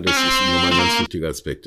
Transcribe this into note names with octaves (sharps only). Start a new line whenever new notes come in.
C#4
C4
C4
A#3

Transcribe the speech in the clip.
Das ist nochmal ein ganz wichtiger Aspekt.